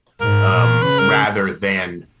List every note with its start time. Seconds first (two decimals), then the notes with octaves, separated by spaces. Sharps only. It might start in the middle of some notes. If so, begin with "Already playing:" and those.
0.21 G#2 A#4
0.52 A#2
0.83 C#3 B4
0.99 A#4